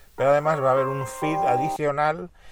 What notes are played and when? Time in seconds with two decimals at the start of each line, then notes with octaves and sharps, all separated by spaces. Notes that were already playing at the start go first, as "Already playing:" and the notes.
0.18 A#4
0.45 C#5
0.77 C5
1.01 C6
1.22 G3
1.47 D#4